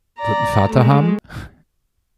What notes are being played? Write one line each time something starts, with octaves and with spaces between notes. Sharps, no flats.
D5 A#5
G#3 A3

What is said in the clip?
wird einen Vater haben,